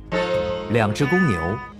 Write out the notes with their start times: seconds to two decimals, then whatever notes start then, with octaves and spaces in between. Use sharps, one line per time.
0.12 F3 D#4 A4
1.02 B3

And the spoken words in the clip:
两只公牛，